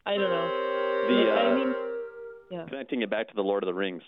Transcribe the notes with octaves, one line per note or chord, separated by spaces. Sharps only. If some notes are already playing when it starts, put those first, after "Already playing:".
C4 G4 A#4 C#5